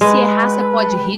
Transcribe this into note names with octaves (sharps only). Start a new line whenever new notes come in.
G#3 B4